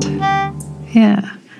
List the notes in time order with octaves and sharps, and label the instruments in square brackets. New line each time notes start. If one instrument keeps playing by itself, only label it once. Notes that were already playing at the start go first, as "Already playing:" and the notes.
Already playing: [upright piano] D#2 D3 G3
[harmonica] G4